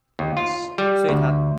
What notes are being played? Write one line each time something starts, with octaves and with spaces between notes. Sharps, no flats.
D#2
F4
G3
D2